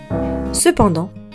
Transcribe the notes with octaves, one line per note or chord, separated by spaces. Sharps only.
C2 C3 E3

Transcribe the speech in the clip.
Cependant,